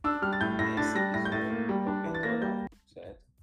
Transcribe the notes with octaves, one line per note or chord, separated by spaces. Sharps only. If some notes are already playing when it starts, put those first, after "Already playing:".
D4 E6
G3 F6
A6
A2 G6
A2 A#6
D4 A6
G3 A#6
A2 A#6
G6
A2 A6
A#3
G3
D4
E3
A6
A#3 A#6
G3 G6